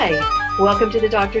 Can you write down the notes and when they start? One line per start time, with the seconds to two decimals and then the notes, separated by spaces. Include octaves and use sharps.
0.11 D5
0.21 A4
0.30 D#6
0.39 G#5
0.49 D#6